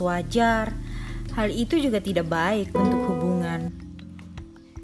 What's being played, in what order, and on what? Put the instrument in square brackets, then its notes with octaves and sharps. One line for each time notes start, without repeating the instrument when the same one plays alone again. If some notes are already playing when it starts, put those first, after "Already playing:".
[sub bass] D#1
[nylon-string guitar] B3 B4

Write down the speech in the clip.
wajar, hal itu juga tidak baik untuk hubungan.